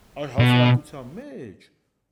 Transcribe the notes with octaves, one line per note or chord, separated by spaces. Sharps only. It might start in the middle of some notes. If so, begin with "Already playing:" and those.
B2